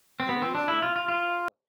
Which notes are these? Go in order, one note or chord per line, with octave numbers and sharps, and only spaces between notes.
C4
B3
C4
D4
E4
F4
F4
F4